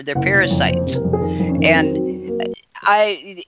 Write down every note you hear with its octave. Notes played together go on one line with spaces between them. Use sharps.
F#1 F#5
F#1
C#5
F2
F#1 C5
C3
A#4
F2
G#4
D#3 A#4
F2
C#4
D#3
F#3 C4
F#3
F#3
A#3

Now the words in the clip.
They're parasites, and I